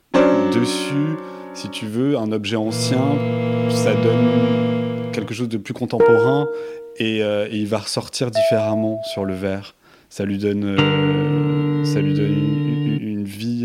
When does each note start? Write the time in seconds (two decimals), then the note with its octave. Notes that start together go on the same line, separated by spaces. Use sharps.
0.14 F#3 C#4 D4 C5 D5
2.65 A#2 E3 A#3
6.00 A#4
8.35 E5
10.78 D3 A#4